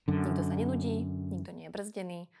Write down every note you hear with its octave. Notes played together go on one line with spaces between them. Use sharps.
F#2 D3